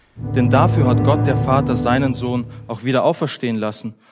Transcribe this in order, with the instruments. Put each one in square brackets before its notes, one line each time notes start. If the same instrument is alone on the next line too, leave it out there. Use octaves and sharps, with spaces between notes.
[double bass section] A1 D#2 A#2 D3 B3